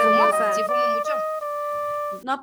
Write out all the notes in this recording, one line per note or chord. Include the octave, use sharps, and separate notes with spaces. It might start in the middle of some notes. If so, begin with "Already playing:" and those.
Already playing: D5
D#5
D5
D#5
D5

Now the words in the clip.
fumo, sí fumo mucho. No,